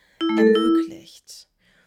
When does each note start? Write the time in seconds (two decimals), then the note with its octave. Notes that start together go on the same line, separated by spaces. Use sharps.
0.21 E4
0.29 A3
0.38 A4
0.47 A#4
0.55 E4